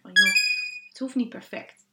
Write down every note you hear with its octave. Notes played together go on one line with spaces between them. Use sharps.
G#6
D7
D#7